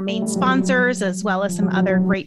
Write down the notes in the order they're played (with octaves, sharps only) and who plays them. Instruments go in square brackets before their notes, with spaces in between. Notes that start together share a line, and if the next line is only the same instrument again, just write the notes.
[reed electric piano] A3
G3
F#3
F3
F#3
F#3
F#3